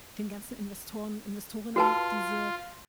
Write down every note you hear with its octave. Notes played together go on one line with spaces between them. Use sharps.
F4 F#4 B4 A5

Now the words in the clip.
den ganzen Investoren, Investorinnen diese